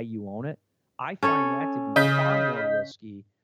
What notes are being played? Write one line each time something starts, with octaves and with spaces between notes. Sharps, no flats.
C#4 A4 C#5
C#3 D#5 G6 B6